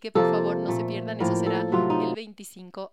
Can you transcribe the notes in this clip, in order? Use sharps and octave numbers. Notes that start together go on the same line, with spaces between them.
C3 F3 A#3 A4
A#2 A3
A2 F3 A#3 A#4
A4
C3 F#3 A3 F4
D#4